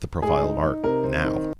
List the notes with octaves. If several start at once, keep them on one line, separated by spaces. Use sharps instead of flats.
G#2 G#4
D#4
D#4
C3 A#4
C4
D#3